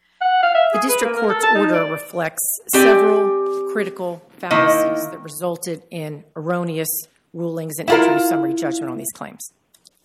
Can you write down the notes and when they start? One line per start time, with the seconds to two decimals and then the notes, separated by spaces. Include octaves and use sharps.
0.21 F#5
0.43 F5
0.54 E5
0.73 G#4
0.89 B4
1.04 A#3
1.17 A#4
1.29 A4
1.43 A5
1.55 D#4
1.73 D5
2.73 C4 G4 D5 G#5
4.51 D#3 A#3 E4 D#5
7.88 E4 F4 A#4